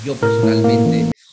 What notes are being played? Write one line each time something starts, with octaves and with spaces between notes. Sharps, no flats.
A2 A#4
A2
A#3
A1